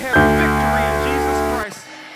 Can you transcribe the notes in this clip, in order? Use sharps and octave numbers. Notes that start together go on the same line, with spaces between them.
D2 G6